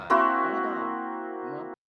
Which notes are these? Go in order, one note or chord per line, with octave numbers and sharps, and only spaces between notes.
A#3 C4 E4 F#4